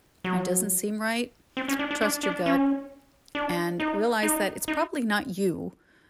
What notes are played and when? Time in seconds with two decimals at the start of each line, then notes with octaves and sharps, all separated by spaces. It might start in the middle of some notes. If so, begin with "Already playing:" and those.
0.24 F#3
1.57 C4
1.68 C#4
1.79 D4
1.91 D4
2.02 D4
2.23 D4
2.46 C#4
3.35 D4
3.80 D#4
4.23 D#4
4.68 D#4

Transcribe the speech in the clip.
and doesn't seem right, trust your gut and realize that it's probably not you